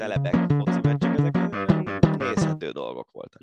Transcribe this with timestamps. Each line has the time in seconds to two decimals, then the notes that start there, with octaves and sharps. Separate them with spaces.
0.16 C#3
0.33 F3 A#3 C#4
0.50 C#3
0.66 F3 A#3 C#4
0.84 C#3
1.01 F3 A#3 C#4
1.18 C#3
1.34 F3 A#3 C#4
1.52 G2
1.69 D#3 G3
1.86 G2
2.03 D#3 G3
2.20 G2
2.37 D#3 G3